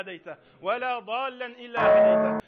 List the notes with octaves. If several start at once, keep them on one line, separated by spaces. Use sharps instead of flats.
A2 D#3 F#3